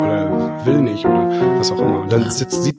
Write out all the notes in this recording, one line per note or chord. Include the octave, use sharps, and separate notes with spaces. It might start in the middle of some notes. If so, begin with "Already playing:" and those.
Already playing: D#3 D#4
F#3 A#3
A#2 E3 E4
F3 F#3 A#3 F4
C3 F#3 F#4
D#3 G3 B3
A#2
F3